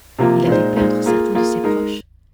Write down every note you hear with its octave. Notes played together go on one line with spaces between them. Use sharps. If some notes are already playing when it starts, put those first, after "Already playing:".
C3 F3 A#3 F4
A#2 G#3 D#4 C5
A#2 G#3 D#4 C5
A#3 F4 G#4
A#3 F4 G#4
G#3 D#4 A#4